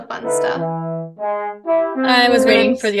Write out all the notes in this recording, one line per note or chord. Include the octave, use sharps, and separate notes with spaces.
D3 D#4 E4 A4 B4
E3
G#3
E4 G4
C4
F#2 A#3 C4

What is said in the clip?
fun stuff. I was waiting for the